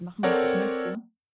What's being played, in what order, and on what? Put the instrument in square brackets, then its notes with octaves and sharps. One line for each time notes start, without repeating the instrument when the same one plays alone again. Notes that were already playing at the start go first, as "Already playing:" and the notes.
[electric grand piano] C4 A4 A#4 C#5 D5 F#5